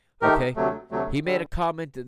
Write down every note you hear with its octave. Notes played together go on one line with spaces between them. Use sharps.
D#3 A3 D#4 G4 A#4
D2 C3 F#3 A3
D2 C3 F#3 A3
D3 G3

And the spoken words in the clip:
okay? He made a comment